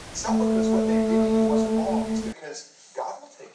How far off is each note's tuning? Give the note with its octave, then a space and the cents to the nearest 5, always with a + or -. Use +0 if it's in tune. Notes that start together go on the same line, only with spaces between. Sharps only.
A3 +5